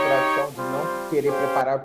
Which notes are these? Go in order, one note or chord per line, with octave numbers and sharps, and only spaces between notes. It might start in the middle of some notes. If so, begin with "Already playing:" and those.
Already playing: D#4 G4 C#5 G5
G3 C4 F4 C5
C#4 G4 C5 F5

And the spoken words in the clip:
tradição de não querer preparar